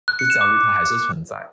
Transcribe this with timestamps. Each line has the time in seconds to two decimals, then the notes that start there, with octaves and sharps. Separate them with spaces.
0.08 F#6
0.19 C#7
0.30 E7
0.41 D6